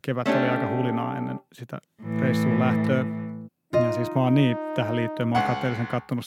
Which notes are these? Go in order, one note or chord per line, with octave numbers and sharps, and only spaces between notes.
A3 C#4 D4 G4
A2 E3
D#4 F4 D#5
C#2 F#5